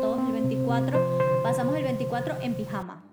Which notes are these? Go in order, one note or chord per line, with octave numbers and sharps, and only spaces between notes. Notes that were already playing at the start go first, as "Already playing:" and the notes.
Already playing: C4 C5
C4
C3
C3
F3 C5
D3 C5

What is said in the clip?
todos el 24, pasamos el 24 en pijama.